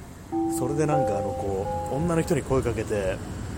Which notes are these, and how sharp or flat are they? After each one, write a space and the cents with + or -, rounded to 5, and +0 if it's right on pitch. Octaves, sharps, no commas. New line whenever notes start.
E4 +0 G5 -10
D#4 +0 C5 +0 G5 +0
C5 -25 G#5 +0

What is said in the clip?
それでなんかあのこう女の人に声かけて